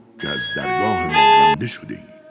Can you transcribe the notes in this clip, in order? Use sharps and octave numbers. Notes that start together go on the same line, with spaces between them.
G#6
F#4
G#4 A5